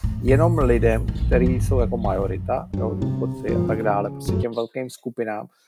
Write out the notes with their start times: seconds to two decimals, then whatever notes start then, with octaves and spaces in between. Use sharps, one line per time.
0.04 A2
0.28 A#2
0.61 A1
1.08 D#3
1.20 A#1
1.32 F3
1.46 G#2
1.60 F#1
1.79 F#3
2.04 A1
2.22 F#2
2.73 G2 F#3
3.02 C3
3.49 G2 A#2 F3
3.68 C#3
4.28 F#2 A2 F#3 A3